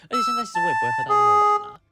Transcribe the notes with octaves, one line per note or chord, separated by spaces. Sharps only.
E6
A5
G#4